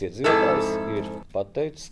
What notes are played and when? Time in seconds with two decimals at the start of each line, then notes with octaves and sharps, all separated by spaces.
0.24 F2 G#2 E4 A4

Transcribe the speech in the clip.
iedzīvotājs ir pateicis,